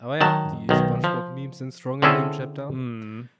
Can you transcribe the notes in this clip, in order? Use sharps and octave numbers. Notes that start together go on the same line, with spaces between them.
D#3 F#3 A5
B1 D#3
F3
D3 C4 C#4 E4 G#4 A4